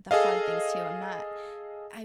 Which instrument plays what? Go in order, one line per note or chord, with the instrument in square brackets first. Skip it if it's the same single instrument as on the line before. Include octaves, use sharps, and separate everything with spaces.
[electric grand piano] G#4 A4 D#5 F5